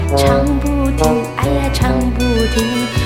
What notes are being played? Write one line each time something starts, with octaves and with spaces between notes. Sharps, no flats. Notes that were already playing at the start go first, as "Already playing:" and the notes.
C#3
D#3
C#3
C3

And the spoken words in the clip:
唱不停，哎呀唱不停，